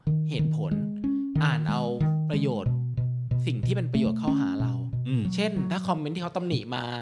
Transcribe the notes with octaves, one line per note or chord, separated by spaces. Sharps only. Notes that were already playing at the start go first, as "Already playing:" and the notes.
D#3
D#3
G#3
C#4
D#3
G#3
D#3
G#3
B2
B2
B2
B2
A3
C#4
B2
B2
F#3
F#3